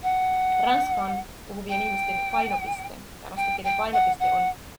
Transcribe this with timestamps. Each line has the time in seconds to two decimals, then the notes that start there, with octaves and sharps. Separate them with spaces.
0.03 F#5
1.69 G5
3.37 G5
3.64 G5
3.92 F#5
4.20 F#5